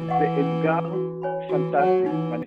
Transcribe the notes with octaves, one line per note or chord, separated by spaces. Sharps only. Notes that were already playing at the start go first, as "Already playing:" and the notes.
Already playing: E3
D#5 F#5 C#6
C#4
E4 G#4
F#4
C#5 G#5 B5
E3 F#4
F#3 C#5 F#5 A5
E3 D#4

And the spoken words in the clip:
זה אתגר פנטסטי, ואני